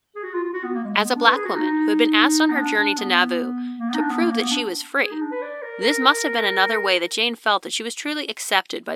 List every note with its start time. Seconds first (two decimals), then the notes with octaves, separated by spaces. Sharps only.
0.16 G#4
0.24 F#4
0.34 F4
0.44 F4
0.54 F#4
0.64 B3
0.75 A#3
0.84 G#3
0.95 G#3
1.04 B3
1.16 D4
1.25 B4
1.36 G#4
1.45 F#4
1.56 D#4
1.66 D#4
2.50 B3
2.57 D4
2.77 D4
2.98 B3
3.79 A#3
3.90 B3
3.94 D#4
4.00 D4
4.10 B3
4.20 A#3
4.31 A#3
4.41 B3
4.51 D4
5.02 G#4
5.11 D#4
5.22 D4
5.31 B4
5.42 D5
5.62 A#4
5.83 A#4
6.04 A#4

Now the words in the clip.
As a black woman who had been asked on her journey to Nauvoo to prove that she was free, this must have been another way that Jane felt that she was truly accepted by